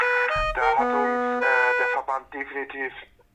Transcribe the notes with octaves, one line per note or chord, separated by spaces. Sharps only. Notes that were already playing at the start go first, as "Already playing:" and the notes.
B4
D#5
A#4
B3
B4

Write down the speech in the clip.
Da hat uns äh, der Verband definitiv